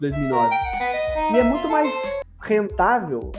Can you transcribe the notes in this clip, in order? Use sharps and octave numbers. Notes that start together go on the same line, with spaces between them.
E5
A#4
G5
F#5
B3
D#5
D#4
E5
F4
A4
C5
C#5